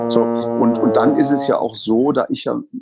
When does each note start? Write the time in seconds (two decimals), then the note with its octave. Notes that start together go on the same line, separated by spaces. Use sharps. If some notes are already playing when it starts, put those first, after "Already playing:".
Already playing: A#2
0.42 A#2
0.74 A2
1.07 C#3